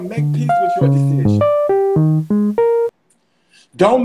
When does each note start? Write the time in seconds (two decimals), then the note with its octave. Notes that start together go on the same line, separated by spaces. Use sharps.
0.17 D3
0.49 F5
0.81 C#3
1.25 G#2
1.41 D5
1.69 G4
1.96 D#3
2.30 G#3
2.58 A#4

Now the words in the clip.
make peace with your decision. Don't